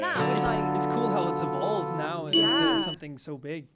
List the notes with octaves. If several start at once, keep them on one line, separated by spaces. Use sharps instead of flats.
D3 F#3 B3 F4 A4
E4 C#5 F#7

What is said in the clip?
that with it's, like it's cool how it's evolved now Yeah. into something so big.